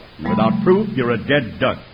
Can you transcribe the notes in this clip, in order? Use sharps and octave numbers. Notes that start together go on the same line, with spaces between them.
C3 F3 G3 A3 B5